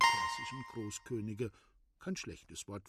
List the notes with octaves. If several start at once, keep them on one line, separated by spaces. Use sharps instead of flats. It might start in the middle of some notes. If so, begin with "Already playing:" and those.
A#5 C6